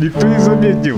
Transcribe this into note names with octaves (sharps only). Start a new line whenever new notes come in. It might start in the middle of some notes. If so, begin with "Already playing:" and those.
D3 A3